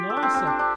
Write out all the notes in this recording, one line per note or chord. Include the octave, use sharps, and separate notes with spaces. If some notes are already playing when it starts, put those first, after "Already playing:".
Already playing: F4 G4
A4
D4
C4
C4
D4
D4